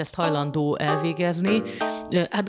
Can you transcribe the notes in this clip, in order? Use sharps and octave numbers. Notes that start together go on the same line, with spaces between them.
C#4 D4
G4 G#4 C#5
G2 A#2
A3 D#4 G5